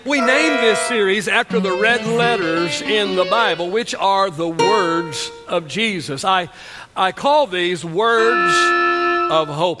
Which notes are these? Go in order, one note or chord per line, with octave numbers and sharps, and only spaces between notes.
A#3 B4 E5
F#3
C5
A3
E3
G4
C5
D4
C#4
F#4
C#5
B4
A#4
F4 E6